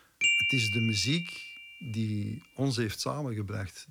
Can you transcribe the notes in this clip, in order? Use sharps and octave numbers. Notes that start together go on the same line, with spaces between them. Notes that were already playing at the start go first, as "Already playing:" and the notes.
D7 F7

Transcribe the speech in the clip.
het is de muziek die ons heeft samengebracht.